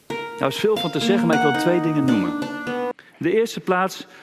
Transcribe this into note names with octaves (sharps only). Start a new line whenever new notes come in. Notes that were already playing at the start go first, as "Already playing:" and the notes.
A#4
F5
A#3
F#5
D#4
D4
D4
B3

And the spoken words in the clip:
Nou is veel van te zeggen, maar ik wil twee dingen noemen. De eerste plaats,